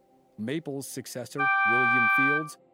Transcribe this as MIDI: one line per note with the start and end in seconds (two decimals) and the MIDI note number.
1.39 2.37 79
1.39 2.52 86